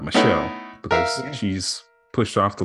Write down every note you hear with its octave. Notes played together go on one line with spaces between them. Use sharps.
A3 B3 C#4 D#4 E4
A#4 E5 F5